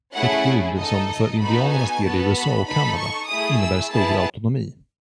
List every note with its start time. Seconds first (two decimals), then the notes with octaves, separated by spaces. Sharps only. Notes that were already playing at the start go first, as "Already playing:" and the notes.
0.15 A3 C#4 E4 G#4 F#5
0.77 D#4 A4 D#5
1.09 D#5
1.41 B3 D#4 F#4 A4 B5
1.72 G#5
2.04 B3 F#4 A4 A5
2.35 B5
2.66 D#4 A4 B5
2.98 C#6
3.29 A3 E4 G#4 D#6
3.61 E6
3.92 B3 E4 G#4 A5